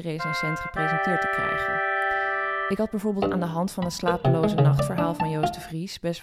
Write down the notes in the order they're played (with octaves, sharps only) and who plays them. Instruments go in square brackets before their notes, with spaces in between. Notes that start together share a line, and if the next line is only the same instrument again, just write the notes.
[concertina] C5 F5
G4 D5 E5 G5
[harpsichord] G2
B5
B4
C3
G#3
C#3
D5
D4
A5
F4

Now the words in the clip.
recensent gepresenteerd te krijgen. Ik had bijvoorbeeld aan de hand van het slapeloze nachtverhaal van Joost de Vries best